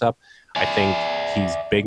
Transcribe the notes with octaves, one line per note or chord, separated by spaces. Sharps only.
D5 E5 G#5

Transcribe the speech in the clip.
up. I think he's big